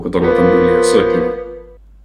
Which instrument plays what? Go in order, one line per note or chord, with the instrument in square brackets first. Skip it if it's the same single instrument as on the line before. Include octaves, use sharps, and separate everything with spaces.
[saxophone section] F3 A#3 B3